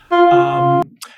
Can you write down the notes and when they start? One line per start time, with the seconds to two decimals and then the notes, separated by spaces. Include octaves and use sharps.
0.12 F4
0.26 F4